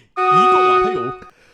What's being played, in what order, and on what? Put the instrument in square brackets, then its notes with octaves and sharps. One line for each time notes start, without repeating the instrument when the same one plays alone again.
[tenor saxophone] F#4 [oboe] D#6